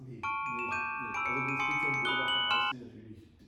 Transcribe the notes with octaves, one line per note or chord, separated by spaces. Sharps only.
A5 C#6 F6 D7
D#7
E7
A5 D6 G6 D#7
G#5 B5 E6 D7
C#7
D7
D#7
G#5 C6 D#6 C#7
C#7
C#7
C#7
B5 D#6 F#6 G7
F#7
G#5 C6 F6 E7